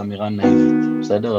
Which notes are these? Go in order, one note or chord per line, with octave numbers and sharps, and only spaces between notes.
D#3 B3 F#4